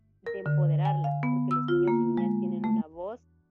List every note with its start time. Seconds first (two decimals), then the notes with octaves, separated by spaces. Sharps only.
0.27 A#4
0.46 D3
0.85 G#5
1.04 F5
1.23 B3
1.51 E6
1.68 F4
1.88 A#3
2.17 G#3
2.64 A3